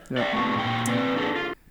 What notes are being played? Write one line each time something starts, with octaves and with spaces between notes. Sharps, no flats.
D5 E5 G5
A3 B3 C4 F#4
A#2 F#4 G5
C4 B4 D5
D4 G#4 A4
F4